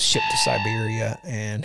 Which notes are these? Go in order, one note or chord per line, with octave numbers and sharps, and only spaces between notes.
A5 A#5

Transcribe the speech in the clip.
shipped to Siberia, and